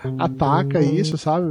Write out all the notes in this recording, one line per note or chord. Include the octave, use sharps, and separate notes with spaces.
C3
C#3
E3
D#3